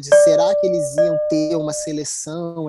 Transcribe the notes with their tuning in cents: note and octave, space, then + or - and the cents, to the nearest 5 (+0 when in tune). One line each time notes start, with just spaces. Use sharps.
D5 +5
D5 +45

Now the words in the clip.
De será que eles iam ter uma seleção